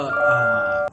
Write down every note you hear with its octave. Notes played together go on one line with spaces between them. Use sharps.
D5 F#5 D6 F6